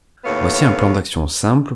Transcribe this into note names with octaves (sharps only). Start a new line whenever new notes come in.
D#2 A2 A3 B3 C#5 F5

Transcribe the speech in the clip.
Voici un plan d'action simple